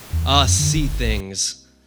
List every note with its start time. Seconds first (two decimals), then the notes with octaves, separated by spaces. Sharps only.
0.13 E2
0.31 E2
0.45 F#2
0.59 D3
0.76 D1
0.92 F#1
1.04 A#1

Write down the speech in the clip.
us see things